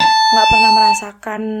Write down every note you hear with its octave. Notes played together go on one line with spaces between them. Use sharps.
A5